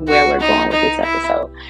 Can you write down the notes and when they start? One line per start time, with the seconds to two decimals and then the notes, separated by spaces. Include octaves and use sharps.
0.08 F#4
0.40 D#4
0.72 D#4
1.03 E4